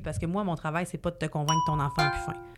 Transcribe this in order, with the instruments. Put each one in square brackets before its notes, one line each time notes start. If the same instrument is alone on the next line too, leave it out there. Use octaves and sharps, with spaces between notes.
[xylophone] B5
[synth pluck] F4 F5 G5 [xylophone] F6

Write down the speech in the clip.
Parce que moi, mon travail, c'est pas de te convaincre que ton enfant a plus faim.